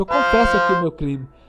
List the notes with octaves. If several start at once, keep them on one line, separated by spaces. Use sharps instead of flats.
C5 F5